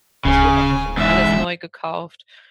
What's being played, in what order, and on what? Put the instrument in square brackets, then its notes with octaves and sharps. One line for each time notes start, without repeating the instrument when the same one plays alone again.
[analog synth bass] D1 [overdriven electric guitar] C#3 [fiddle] G#5
[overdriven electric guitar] E2 G#2 [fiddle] E5